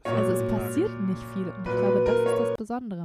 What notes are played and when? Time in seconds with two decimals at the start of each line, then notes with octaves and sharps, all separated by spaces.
0.05 A#2 F#3 C#5
1.65 A#2 F#3 B4
1.86 B4
2.06 A#4
2.26 C#5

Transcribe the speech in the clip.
Es war also es passiert magisch. nicht viel und ich glaube, das ist das Besondere.